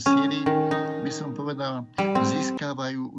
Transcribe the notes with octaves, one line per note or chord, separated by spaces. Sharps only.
C#4
D#3
D#4
G3
C4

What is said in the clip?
síry by som povedal, získavajú